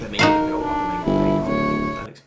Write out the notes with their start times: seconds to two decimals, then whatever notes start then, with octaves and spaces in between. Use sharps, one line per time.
0.19 D#4 F#4 A#4 F5
0.61 D4
1.06 G1 E4
1.46 D1 C#5